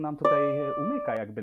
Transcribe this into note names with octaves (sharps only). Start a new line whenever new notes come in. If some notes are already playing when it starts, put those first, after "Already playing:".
D5